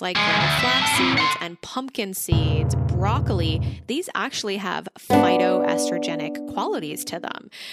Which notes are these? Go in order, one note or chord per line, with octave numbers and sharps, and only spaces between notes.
F3 G#3
D2
F2 E5
C4 A5
A2 C4
F#5 C6
E2 G2 A#2 C#3
B3 D4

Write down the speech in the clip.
like ground flax seeds and pumpkin seeds, broccoli. These actually have phytoestrogenic qualities to them.